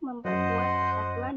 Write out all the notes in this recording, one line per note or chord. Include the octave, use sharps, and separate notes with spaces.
F#2 C5 D#5 F#5